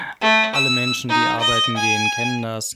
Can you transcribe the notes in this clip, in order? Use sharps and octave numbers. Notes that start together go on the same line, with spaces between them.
A3
E6
D#4
D#5
G#5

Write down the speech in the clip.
alle Menschen, die arbeiten gehen, kennen das.